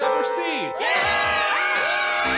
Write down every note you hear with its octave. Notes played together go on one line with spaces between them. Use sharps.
A4 B4 C5 G5 A#5 D6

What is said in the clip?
ever seen.